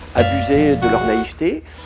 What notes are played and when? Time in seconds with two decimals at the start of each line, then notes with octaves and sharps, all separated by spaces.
0.18 F#2 A3 D5 E5 F5
0.53 F1 B2 F3
0.82 F#4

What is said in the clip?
abuser de leur naïveté